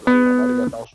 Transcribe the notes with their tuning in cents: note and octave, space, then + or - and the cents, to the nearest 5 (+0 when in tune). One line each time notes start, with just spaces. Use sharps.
B3 +15